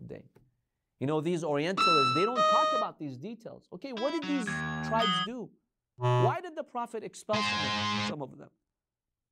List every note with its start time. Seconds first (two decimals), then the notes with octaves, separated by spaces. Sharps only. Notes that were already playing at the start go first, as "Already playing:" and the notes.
1.78 E6
2.36 D#5
3.98 E4
4.23 F#3
4.47 D#2 G#6
5.00 F#3 D#6 G7
6.01 B2
7.34 G#3 C5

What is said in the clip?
day. You know, these Orientalists, they don't talk about these details. Okay, what did these tribes do? Why did the Prophet expel some of, some of them